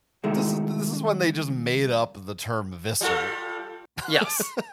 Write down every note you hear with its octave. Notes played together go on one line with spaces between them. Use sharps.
C2 D#3 G#3 A3
G3 F4 A4